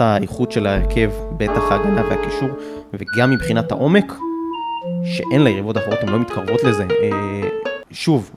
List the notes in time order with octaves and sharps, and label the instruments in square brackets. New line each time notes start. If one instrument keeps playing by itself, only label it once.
[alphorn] A3
[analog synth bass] G1
[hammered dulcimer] A3 D4 D#4 [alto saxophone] G#4 [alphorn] A4
[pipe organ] F#6
E3
C#4
E4
A#5
F3
E4
[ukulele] C#5
D5
F4
G#4
A#4
G#4
A#4
D#4
A4
C#5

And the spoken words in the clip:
האיכות של ההרכב, בטח ההגנה והקישור, וגם מבחינת העומק, שאין ליריבות האחרות, הן לא מתקרבות לזה. שוב,